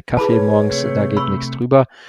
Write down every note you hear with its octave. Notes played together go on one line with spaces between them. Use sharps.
E4 G#4 B4 A5 B5 D6
C#5
C3 A3
B5 C#6 E6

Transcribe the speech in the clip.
Kaffee morgens. Da geht nichts drüber.